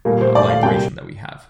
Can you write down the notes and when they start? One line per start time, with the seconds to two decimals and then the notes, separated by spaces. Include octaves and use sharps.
0.05 A#2 G3 A#3
0.21 C5
0.35 D5
0.49 F5
0.63 C3 G3 A#3 G5